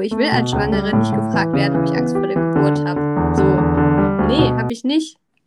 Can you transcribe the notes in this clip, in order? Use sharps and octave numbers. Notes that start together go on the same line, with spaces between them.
A3
B2
C#2
G3
A2
A2
E3
C#3
E3
B3
G4
E3
D3
D3
D3
E2
D3
E2
D3
G3
D2
B2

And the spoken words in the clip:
Ich will als Schwangere nicht gefragt werden, ob ich Angst vor der Geburt habe. So, nee, habe ich nicht.